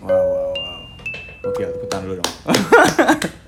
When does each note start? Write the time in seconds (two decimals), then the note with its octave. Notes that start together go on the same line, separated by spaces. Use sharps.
0.09 C#5
0.55 F7
1.06 E7
1.44 B4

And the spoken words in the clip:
Wow, wow, wow. Oke, tepuk tangan dulu dong.